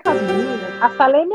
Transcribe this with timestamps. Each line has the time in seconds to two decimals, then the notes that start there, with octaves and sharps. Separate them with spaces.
0.05 A#2 G3 C4 G4
0.28 G4